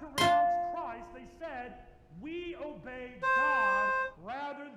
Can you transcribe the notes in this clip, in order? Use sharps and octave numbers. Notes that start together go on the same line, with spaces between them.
F4 C6
C5